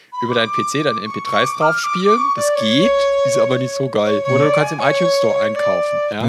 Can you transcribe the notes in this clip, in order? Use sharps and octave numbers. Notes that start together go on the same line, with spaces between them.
B5
D6
C#6
C#6
D6
F6
F6
D6
D6
C#6
D5
C#5
C#5
C#5
D5
G#5
C#5
D5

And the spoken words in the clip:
über deinen PC deine MP3s drauf spielen. Das geht, ist aber nicht so geil. Oder du kannst im iTunes Store einkaufen. Ja?